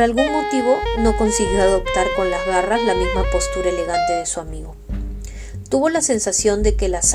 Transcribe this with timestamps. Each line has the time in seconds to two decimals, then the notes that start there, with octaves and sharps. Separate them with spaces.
0.17 D#5
0.28 G#4
0.85 A#4
0.97 G#4
1.26 A#4
1.86 C5
2.15 C#5
2.75 A#4
3.04 C5
3.14 A#4
3.24 C#5
3.93 F5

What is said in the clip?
algún motivo no consiguió adoptar con las garras la misma postura elegante de su amigo. Tuvo la sensación de que las